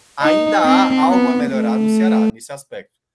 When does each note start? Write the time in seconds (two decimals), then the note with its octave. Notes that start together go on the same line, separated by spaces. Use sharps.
0.22 D#4
0.65 C4
1.09 B3
1.51 A3